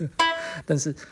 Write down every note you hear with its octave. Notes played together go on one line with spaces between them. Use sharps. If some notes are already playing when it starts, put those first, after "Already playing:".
E4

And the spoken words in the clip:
但是